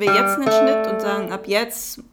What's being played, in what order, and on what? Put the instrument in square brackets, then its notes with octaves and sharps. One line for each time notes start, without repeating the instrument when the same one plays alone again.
[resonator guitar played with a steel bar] G3
A3